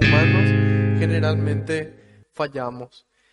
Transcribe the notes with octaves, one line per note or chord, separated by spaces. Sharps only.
G#2 C3